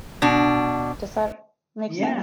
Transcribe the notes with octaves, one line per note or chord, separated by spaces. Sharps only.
B2 D4